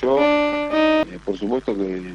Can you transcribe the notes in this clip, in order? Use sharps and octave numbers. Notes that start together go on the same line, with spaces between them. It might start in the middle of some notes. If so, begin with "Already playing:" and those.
D4
D#4